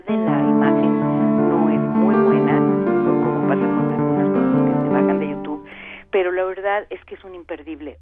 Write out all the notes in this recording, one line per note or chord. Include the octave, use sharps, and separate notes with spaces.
A3
D3 D4
A3
D3 E4
A3
D3
A3
D3 F4
A3
D3
A3
A#3 G4
D3
D3
G3
A#3 F4
D3
D3
G3
A#3 D4
D3
D3
G3
A#3 C4
D3
D3 D4
G3